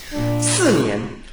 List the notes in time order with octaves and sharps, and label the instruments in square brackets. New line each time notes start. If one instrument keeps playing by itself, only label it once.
[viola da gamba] A#2 [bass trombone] D4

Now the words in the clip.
次年。